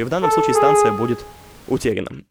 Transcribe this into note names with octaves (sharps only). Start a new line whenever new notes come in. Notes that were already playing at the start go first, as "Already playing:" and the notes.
A4
G#4